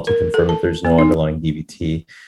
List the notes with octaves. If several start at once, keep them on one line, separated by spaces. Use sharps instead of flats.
A#4
A4
A5
B3
D#4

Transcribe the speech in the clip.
to confirm that there's no underlying DVT